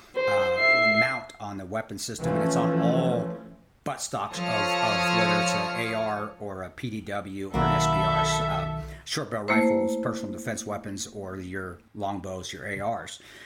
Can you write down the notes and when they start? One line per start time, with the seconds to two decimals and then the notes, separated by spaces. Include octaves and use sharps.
0.15 C5
0.57 E5 C7
2.20 E3 F3 A3 C#4
4.32 F3 A4 C#5 D#6 F6 C#7
7.54 B1 D#3 A#3 F#4 A4 E5 B5
9.48 A3 A#3 E4 C5